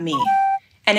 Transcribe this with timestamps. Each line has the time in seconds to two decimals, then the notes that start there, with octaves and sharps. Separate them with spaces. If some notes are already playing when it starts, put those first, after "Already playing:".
0.13 C#6
0.19 B5
0.26 G5